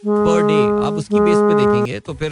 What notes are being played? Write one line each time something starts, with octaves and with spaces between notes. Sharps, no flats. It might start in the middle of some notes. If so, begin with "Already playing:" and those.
G#3
G#3